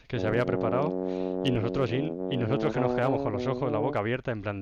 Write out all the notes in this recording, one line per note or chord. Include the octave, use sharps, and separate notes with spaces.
F#2
F#2
F#2
E2
F#2
A2
B2
C#3
B2
D3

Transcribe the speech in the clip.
Que se había preparado. Y nosotros, y, nosotros que nos quedamos con los ojos, la boca abierta, en plan